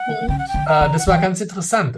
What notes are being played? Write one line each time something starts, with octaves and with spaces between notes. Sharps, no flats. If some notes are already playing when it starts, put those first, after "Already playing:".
Already playing: F#5
C#3 G5
F#5
G5
D3
A#5
E3
F#5
E3 G5